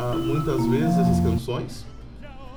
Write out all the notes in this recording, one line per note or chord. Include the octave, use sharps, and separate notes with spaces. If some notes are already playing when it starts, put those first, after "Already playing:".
E4
E4
A#3
F3
F2